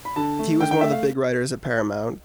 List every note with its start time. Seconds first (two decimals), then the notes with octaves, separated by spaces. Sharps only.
0.05 B5
0.16 D3 A5
0.39 A3
0.60 D3 G5
0.71 G5
0.81 A3 E5
0.92 F5